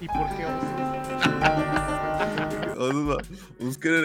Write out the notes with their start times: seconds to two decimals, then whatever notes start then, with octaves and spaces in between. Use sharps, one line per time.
0.09 G#5
0.15 D3 G5
0.31 G3
0.47 C4
0.63 D3
0.77 C4
0.93 C4
1.09 C4
1.26 D3
1.41 D#3 G5
1.57 D4
1.72 D4
1.88 D4
2.03 D#3
2.20 G#3
2.35 D#3
2.51 G#3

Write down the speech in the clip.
¿Y por qué osos? Busquen